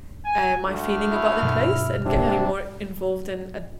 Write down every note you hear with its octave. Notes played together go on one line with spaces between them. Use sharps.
G#5
D2 F6
E4
G2 B2 F#3
C3 D4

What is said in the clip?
uh, my feeling about the place and get me more involved in uh,